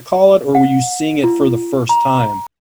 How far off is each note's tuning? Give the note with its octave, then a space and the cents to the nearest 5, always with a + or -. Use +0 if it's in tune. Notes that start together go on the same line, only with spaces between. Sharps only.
F#5 -30
F4 -35
A#5 +15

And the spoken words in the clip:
call it or were you seeing it for the first time